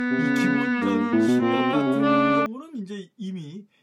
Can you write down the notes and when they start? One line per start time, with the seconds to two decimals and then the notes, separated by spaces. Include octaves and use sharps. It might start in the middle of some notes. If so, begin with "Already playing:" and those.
Already playing: B3
0.11 C3
0.22 C#3
0.81 G2 A#3
1.12 A2 B3
1.28 B2
1.42 A#2 C4
1.57 B2
1.73 D3 C#4
1.79 C#3
1.87 C3
1.94 C#3
2.02 D4